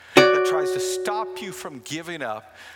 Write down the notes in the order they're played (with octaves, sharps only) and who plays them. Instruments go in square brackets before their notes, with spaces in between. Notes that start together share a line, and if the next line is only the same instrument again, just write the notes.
[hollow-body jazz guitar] F#4 C#5 D5